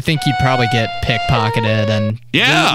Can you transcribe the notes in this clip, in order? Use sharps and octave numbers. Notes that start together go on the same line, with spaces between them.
F#5
F5
F5
A#4
C#5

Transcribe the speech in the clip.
think you'd probably get pickpocketed and Yeah.